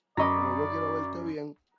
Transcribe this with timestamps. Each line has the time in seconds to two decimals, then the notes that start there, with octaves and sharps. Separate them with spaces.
0.17 F#2 D5 D#5 A#5 B5 C#6 D6 A#6